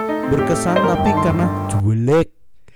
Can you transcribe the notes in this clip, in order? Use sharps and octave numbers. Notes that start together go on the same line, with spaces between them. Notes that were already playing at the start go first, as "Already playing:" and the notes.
Already playing: A3 A4
D#4
C4
A2 G4
A3
D#4
C5
G2 A#4
G5
G1
A5
D#3 C6
G1
G2